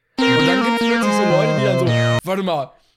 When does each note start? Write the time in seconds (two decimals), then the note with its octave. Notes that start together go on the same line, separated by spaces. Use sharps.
0.18 C4 A#4
0.40 C4
0.61 A#3 A#4
0.81 A#3
1.03 G#3 C5
1.30 D#3
1.58 C3
1.87 A#2 D#5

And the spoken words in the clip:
Mhm. Und dann gibt's plötzlich so Leute, die dann so, warte mal,